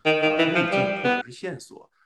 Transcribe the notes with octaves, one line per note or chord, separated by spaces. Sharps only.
D#3
D#3
E3
F3
G3
B3